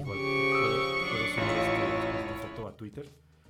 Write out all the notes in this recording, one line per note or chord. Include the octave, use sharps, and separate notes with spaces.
C#3 F3 G4 C#6
D#6 E6
F#3 D4
A1 E4 F4 C#5